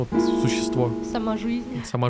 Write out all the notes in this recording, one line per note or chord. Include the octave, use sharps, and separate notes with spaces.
G#3 A#3 E4 F4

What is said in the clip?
вот существо, Сама жизнь. Сама